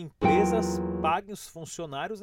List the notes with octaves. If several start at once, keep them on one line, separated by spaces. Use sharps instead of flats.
E2 F#3 A#3 F4 G5